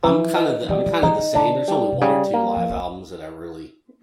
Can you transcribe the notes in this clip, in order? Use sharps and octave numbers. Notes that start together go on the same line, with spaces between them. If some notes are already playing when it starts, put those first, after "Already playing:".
E3 F3
D#4
E3 G3
E3
E3 D#4
D#3
D3 D4
G3
C3
C#3 G3
A#3
F3